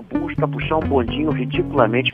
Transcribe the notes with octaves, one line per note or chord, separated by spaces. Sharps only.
F1 D4
D3 C#4
F1
F2 B3
F1 B3
D3 C4
F1 C#4
B2 D4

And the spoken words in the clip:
burros para puxar um bondinho ridiculamente